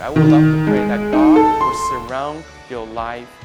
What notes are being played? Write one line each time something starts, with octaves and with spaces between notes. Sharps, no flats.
D#3
G#3
D#4
A4
C6